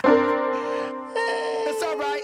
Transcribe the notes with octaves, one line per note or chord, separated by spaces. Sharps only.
C4 D4 A#4